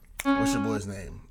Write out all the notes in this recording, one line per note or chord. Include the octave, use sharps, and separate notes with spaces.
C#4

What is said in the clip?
what's your boy's name?